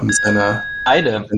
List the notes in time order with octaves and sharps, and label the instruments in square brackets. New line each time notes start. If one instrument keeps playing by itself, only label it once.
[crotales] G#6